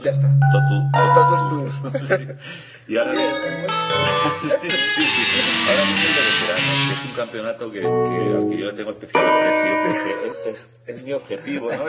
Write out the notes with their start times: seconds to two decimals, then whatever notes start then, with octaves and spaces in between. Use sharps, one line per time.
0.04 C#3
0.42 G5 F#6
0.94 B4 F5 A#5
2.98 D#2 D#4 C5
3.16 C#5 A#5 D#6 G#6 C#7
3.42 E3 B4
3.69 A4 D#6 E6
3.90 G2 C#3 B4 D5 C6 C#7
4.07 D3 A5
4.70 G#4
5.00 G4 A5
5.43 A#3 E4
5.67 G2
5.97 A3 G4
6.57 C#3
7.81 B1 B2 F#4 A4
8.17 G#2
9.15 D#4 B4 D5